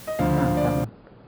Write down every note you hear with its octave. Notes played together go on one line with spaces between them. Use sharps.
D#5
D2 D3 F3 F5
F5
D5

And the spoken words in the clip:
ห้าครั้ง